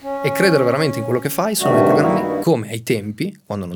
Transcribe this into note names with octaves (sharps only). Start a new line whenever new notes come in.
C#4
G2 C3 D#3 G3 A3 F#4
G3 A#3 D#4 E4 F#4
G2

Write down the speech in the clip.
e credere veramente in quello che fai, sono dei programmi come ai tempi, quando non